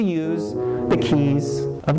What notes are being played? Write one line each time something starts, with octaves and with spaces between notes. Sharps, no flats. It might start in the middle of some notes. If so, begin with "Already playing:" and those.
G#2
B2
A#2
C#3